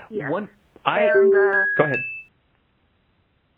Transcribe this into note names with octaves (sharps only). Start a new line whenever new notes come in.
D#5
G4
G#6
E7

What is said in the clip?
Yes. one, I and uh go ahead.